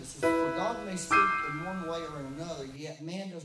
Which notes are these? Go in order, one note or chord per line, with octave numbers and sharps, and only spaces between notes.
E4 B4
D6 E6 G6 C7 D#7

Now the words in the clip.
It says, For God may speak in one way or in another, yet man does